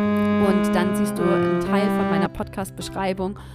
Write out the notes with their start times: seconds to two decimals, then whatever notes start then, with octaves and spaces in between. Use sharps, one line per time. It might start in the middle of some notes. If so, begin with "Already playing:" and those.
Already playing: G#3
1.18 F3
1.70 G3